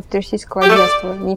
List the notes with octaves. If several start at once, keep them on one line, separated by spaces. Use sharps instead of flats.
G4
A3
D5